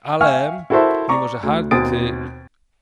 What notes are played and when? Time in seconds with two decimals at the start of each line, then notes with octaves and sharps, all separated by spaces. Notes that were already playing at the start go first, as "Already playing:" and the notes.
0.21 E5 F5 G5 G#5 C#6 F6
0.70 E4 F#4 A4 A#4 C5 E5
1.09 D5 A#5 C#6 D6
1.43 D2
1.71 D#2 B2 C4 D#6 A6 D7